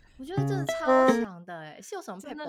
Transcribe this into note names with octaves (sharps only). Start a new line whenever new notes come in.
C#3
E5
C4
A#3 A4 A#4